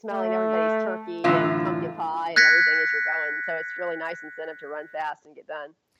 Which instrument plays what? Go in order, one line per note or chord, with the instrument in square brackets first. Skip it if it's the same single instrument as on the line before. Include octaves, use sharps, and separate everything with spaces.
[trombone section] A3
[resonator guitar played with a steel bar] F#2 A2 D3 E3 F4
[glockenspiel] F#6 G#6 A#6 B6 C#7